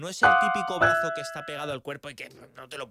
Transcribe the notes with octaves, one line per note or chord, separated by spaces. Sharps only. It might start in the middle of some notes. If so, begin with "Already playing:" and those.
F5 F#5 C6 D6 D#6 F#6
E5 E6 F#6 G#6